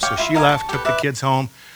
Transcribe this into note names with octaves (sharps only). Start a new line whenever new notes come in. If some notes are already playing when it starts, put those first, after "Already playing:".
C#5 F5 G5 D6
E4 F4 E5
A#4 D#5 F5 G#5
A5 C#6
G4 A4 B4
B4 D5 E5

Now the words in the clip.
So she left, took the kids home.